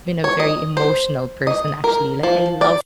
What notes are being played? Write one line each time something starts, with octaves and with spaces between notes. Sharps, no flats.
C#5
D#5
C5
D#5
A#4
F3
D5